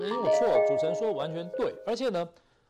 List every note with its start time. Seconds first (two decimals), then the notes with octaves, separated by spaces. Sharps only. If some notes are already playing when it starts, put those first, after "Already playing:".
Already playing: G#4
0.11 A#5 D6
0.23 D#4 D#5
0.33 D5 F5
0.55 G#4 D#5 G5
0.88 D#4
1.20 C5
1.54 C5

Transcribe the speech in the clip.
没有错，主持人说完全对。而且呢，